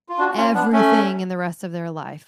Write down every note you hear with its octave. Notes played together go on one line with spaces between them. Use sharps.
F4
D4 F#4
C#4 F4
B3 D4
A3 C#4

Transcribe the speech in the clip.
everything in the rest of their life.